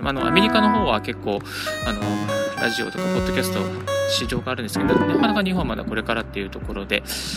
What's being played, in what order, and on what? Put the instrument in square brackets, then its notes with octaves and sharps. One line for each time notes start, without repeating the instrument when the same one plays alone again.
[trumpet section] B3 E4
[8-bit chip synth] D#5
G#2
C#5
G5
F#3
C#5
[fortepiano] G2
B4
D4
G#5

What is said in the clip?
あの、アメリカの方は結構、あの、ラジオとかポッドキャスト市場があるんですけど、なかなか日本はまだこれからっていうところで、